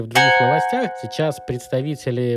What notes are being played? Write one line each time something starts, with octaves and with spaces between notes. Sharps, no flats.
C5 F#5 G#5 A#5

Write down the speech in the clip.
в других новостях, сейчас представители